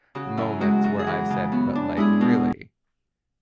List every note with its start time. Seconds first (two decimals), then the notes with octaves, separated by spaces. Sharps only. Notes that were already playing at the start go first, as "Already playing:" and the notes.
0.15 C#3 F#4
0.37 F#2 E4
0.61 G#3 F#4
0.84 F#2 F#4
0.99 G#4
1.07 E3 F#4
1.30 C#3
1.52 B3 F#4
1.75 D4
1.97 G#3 E4 G#4
2.21 B2